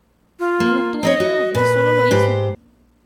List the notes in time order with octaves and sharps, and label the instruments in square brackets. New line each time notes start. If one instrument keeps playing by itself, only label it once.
[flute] F4
[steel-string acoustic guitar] A#3
[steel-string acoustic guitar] C4 B4 C#5 [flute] D#5
[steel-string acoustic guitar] F#4
[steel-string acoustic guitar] A#2 [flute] B4
[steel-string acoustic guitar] G#2 G4 C5